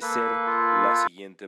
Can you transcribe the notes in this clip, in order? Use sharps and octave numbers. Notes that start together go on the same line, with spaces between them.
A#3 A4 B4
F4